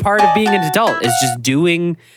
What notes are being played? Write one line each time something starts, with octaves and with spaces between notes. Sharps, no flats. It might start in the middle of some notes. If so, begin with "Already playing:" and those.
D5 D#5 G#5 A5
F#4 A5
E4 E5
F5 F#5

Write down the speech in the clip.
part of being an adult is just doing